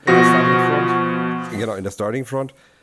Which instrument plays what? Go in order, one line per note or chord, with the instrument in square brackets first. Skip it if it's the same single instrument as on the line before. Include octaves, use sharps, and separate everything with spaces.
[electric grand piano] B2 F3 F#4 C#6 A#6